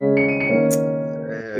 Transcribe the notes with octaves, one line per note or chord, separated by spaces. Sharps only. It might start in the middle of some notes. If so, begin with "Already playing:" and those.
Already playing: C#3 G#3 C#4 B6
C#7
D#7
C#7
D#3 A#3 C#4